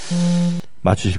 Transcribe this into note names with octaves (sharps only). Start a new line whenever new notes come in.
F3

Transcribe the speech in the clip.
맞추실